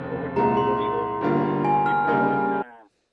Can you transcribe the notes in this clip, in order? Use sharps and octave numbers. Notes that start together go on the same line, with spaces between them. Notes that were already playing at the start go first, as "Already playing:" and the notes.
Already playing: F1 D#2 C#3 C4
C2 A#2 G#3 A#5
C6
G1 G2 G3 A#3 F4
G#5
F6
C#3 G3 A#3 D#4